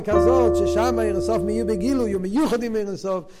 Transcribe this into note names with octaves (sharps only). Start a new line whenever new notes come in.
D#2 F4 D5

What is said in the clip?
כזאת ששם אירסוף יהיו בגילוי, הוא מיוחד עם אירסוף,